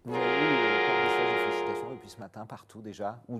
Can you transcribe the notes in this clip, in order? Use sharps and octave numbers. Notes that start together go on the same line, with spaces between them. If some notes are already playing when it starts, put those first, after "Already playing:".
D2 F#3 F4 F#4 G#4 A#4